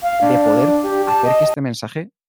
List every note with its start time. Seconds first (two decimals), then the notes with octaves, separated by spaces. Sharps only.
0.03 F5
0.21 D4
0.83 G4
1.07 A5
1.24 D#5